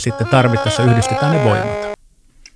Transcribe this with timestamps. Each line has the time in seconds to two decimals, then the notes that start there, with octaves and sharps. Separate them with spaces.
0.09 C#4
0.25 F4
0.35 D#4
0.45 C#4
0.55 C#4
0.65 D#4
0.76 C#4
0.87 A#3
1.02 C4
1.18 C#4
1.33 G#3
1.48 F#3
1.64 G#3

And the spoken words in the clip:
sitten tarvittaessa yhdistetään ne voimat.